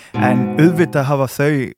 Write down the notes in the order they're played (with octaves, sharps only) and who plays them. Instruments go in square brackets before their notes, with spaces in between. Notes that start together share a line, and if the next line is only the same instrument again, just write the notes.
[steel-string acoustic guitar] G#2 B2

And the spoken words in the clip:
en auðvitað hafa þau